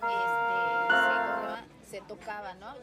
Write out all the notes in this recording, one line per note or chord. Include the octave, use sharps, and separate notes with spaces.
A#4 F5
F3 A3 C4 F#6